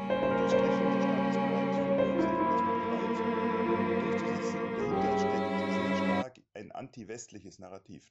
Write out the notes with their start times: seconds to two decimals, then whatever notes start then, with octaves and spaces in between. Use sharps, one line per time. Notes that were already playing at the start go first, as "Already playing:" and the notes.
Already playing: C#3 G3 A#3 C#4
0.10 C5
0.23 C5
0.31 A#4
0.52 C5
1.78 C#5
1.98 C5
2.14 F4
2.19 E4
2.40 G2 F3 A#3 E4
3.65 F4
4.80 G#4
4.91 G2 G3 C#4 E4 G4